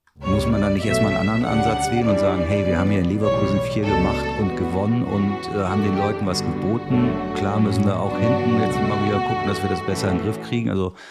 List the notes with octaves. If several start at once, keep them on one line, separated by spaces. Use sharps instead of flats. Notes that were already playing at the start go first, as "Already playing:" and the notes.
C#2 B2 G3 C#5
D5
B1 B2 F#3 A3 E5
D2 C#3 G3 D4 F#5
G2 E3 G3 D4 D5
F#2 C#3 E3 B3
B1 A2 E3 G3 C#5
C#2 B2 F#3 A3 D4 A4
A2 E3 G3 B3 F#4
E2 C#3 E3 F#4
F#2 E3 A3 D4 F#4
G4
G2 D3 G3 B3 F#4
G1 F#2 D3 F#3 A3
A2 F#3 C#4
G2 F#3 B3 D4 F#4
C#2 B2 A3
G2 E3 A3
A2 E3 A3 C#4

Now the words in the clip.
muss man dann nicht erstmal einen anderen Ansatz wählen und sagen, hey, wir haben hier in Leverkusen vier gemacht und gewonnen und äh, haben den Leuten was geboten. Klar müssen wir auch hinten jetzt immer wieder gucken, dass wir das besser in den Griff kriegen. Also